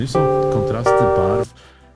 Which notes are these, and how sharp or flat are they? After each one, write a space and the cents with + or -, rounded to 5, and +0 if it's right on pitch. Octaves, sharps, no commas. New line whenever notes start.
D3 -40 G4 +5 C5 -15
G4 -25 A#4 +0 D5 +0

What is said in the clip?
nie są kontrasty barw